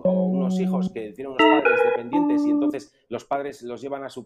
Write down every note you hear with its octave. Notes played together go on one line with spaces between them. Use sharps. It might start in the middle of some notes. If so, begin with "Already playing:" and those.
F#3
D#4 A4 E5 A#5
A#4 B4 G#5
D4